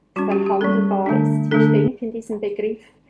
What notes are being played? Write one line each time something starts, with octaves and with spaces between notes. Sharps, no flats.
G3 C#4 F#4
G4
G4
G3 C#4 A4
D3 A3 D4
D3 A3 D4 A4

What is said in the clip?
verhandelbar ist. Ich denke, in diesem Begriff